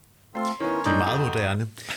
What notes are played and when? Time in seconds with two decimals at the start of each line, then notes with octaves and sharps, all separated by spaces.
0.35 A3 C4 F4 A4 C6
0.60 D#3 B3 C#4 E4 A#4 C#5
0.85 A2 D4 D#4 D5 D#5 G5 A#5
1.06 F2 F#4 G4 A4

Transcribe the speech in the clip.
De er meget moderne.